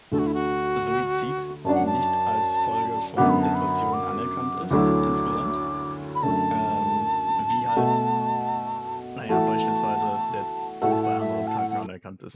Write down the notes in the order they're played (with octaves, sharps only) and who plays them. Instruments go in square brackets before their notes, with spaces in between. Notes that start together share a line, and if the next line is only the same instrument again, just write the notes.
[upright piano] D2 D3 A3 [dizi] A4
[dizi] F#4
E4
F#4
[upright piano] F#2 F#3 D4 [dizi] A5
[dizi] F#5
A5
[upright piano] F#2 D3 B3 F#4 [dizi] D6
[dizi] B5
A5
B5
D6
[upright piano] D2 D3 F#3 A3 E4 [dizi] D6
[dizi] B5
[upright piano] F#2 D3 A3 [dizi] A5
[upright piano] B2 A3 F#4
[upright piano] E3 A3 F#4 [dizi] A5
[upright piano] A2 A3 F#4 A4 [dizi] F#5
[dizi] A5
F#5
E5
A5
F#5
F#5